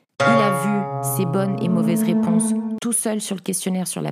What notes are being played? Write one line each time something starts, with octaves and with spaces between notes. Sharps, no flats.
C#3 F5
C3
A3 A#3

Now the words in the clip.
il a vu ses bonnes et mauvaises réponses tout seul sur le questionnaire sur la